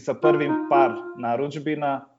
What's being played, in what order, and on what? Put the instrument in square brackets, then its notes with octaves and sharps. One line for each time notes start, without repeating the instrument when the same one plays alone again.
[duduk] F4
D#4
F4